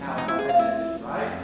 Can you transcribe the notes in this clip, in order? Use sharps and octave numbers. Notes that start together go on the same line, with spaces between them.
D#4
E4
G#4
F5
E4